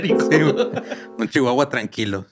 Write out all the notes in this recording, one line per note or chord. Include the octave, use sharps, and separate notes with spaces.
A3 C4 F#4 A#4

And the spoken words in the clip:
Sí, güey. un chihuahua tranquilo.